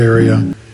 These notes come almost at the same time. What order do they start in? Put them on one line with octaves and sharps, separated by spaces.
E3 G3 C#4